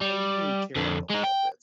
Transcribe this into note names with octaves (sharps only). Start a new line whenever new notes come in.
G3
F2 D3
G#3 D#4
G5